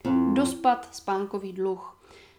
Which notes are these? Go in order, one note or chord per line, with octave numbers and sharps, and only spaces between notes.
F2